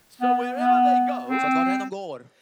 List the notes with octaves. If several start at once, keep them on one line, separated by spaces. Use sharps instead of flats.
B3
B3
C4